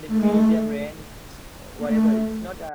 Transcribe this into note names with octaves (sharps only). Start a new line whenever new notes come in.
A3
G#3
A3
A#3
A3